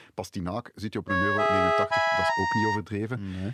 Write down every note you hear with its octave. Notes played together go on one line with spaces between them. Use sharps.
C#5
G#4 E5
E5 G#5 B5
A#5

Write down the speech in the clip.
Pastinaak zit je op een euro 89. Dat is ook niet overdreven.